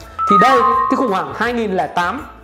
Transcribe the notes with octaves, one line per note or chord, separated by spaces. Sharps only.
E6
D#6
A#6
C#6
C6